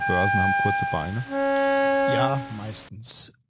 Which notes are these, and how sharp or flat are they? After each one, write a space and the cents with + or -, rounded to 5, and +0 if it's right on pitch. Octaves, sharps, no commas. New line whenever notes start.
G5 +30
C#4 -15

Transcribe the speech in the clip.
Börsen haben kurze Beine. Ja, meistens.